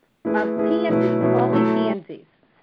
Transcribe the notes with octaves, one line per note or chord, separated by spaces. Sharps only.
A3 E4 G#4 B4
A3 E4 G#4 B4
B2 F#3 A3 E4 B4
B2 F#3 A3 E4 B4
F#3 A3 E4 A4